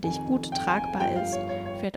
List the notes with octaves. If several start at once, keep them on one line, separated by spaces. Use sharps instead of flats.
F1 F2 D#3 G#5
G5
G#5
G#5
G1 G2 F3 G5
F5
C#5
C#5
C#5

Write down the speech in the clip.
dich gut tragbar ist, vielleicht